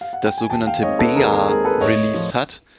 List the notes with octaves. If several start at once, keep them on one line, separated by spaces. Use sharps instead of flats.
F5
F#5
G5
G#5
D#2 G5 A5
F5 G5
D#3 G#3 C4 C#5 D#5
A4 B4
D#2 G#4 A#4
G#4 A#4
D#3 G#3 C4 G#4 A#4
A4 B4
A2 C#5 D#5
F3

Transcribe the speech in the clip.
das sogenannte BEA released hat.